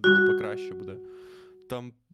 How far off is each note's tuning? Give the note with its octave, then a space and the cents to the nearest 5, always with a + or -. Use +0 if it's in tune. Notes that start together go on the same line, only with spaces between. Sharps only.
G3 +0 F#4 +0